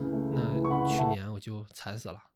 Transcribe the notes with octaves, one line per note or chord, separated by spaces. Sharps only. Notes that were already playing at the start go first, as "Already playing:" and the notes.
Already playing: C#2 C#3 E3 A3
A3
C#2
E3
C#6
C#3 F#5 B5
A3
E5 A5